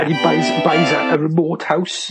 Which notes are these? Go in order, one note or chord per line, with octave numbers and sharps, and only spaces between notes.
B3 D4 G4 G5 B5
E5 G5
C4 E4 A4 D5 F5